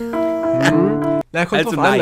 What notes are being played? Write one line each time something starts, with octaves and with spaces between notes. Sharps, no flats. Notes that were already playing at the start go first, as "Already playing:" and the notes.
Already playing: A#3
E4
E4
D3
E4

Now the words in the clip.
Hm. Na, kommt also drauf nein.